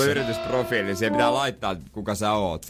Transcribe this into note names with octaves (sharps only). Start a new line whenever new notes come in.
F4 E5
G#2 D4